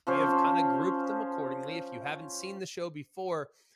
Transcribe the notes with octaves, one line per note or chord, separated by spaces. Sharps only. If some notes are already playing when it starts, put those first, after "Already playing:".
F3 C#4 C5